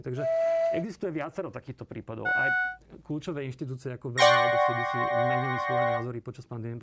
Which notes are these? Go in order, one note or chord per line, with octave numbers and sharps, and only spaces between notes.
E5
F#5
D5 F#5 G5 C6 C#6 A#6